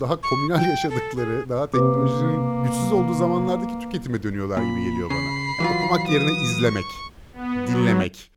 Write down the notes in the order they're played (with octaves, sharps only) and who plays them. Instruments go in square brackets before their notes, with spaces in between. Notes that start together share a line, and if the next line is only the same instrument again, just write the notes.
[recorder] C#6
G5
A4
G#4
[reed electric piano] C3 [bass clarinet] A#3 [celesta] B4 D6
[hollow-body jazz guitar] A#2 [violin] B5
[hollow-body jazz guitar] C#3 [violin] B5 C7
[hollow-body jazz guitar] E3 F#3 F4
[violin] B4 D#6
C#6
[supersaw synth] B3
F#3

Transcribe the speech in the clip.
daha komünal yaşadıkları, daha teknolojinin güçsüz olduğu zamanlardaki tüketime dönüyorlar gibi geliyor bana. Ya, okumak yerine izlemek, dinlemek